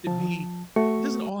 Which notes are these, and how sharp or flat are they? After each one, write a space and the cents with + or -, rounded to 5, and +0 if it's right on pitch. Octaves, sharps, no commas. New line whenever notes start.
F3 +15 A5 +0
A3 +0 F#4 +20 C#6 +0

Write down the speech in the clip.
to uh-huh. be. It doesn't all